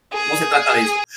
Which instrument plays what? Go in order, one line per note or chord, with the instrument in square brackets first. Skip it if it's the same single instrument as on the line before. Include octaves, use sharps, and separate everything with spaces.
[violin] G#4